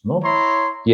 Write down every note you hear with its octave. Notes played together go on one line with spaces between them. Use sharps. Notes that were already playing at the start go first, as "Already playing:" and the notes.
E4 C#5 A#5 C6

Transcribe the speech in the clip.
¿no? Y